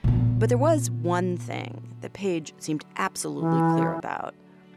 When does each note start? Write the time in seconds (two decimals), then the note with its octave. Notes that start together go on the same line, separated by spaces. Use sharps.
0.04 A#2 B3
3.39 E3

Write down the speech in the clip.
But there was one thing that Paige seemed absolutely clear about.